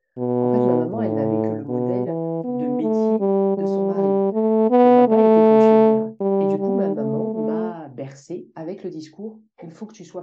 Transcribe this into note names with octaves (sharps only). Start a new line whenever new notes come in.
B2
A2
B2
E3
B3
A3
G3
G3
G3
A3
B3
A3
G3
G3
A3
A3